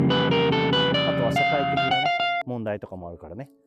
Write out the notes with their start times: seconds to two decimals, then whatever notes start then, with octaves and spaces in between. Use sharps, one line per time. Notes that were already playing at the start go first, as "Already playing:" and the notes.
Already playing: F2 C#3 E3 G3 A#3
0.10 B4
0.31 A#4
0.52 A4
0.73 B4
0.94 D5
1.36 F5
1.77 F5
1.91 F#5
2.06 F5
2.20 F5